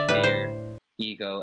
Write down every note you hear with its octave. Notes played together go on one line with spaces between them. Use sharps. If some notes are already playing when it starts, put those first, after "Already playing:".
Already playing: D3 D5 E5
A2 G3 B4
C5